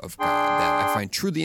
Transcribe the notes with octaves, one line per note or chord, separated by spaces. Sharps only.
D4 G#4 G5 C6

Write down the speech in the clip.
of God that I find truly